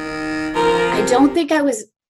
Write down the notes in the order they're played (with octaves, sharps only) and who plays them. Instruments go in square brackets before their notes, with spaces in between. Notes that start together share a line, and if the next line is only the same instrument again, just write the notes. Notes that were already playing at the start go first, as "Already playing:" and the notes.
Already playing: [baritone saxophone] D#3
[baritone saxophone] F3 [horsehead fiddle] A#4
[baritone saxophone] C3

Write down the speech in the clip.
i don't think i was